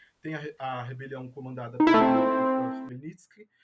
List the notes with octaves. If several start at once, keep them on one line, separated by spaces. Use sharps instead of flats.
D#4
E4
A3
C4